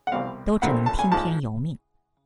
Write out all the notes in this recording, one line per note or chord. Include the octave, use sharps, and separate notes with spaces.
F#5
C2 B2 G3 C4 F5
A#1 A#2 F3 A3 C4 F#5
A5
G#5
G#2 F3 A5